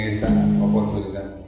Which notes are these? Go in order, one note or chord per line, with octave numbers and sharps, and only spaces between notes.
D#3 G#3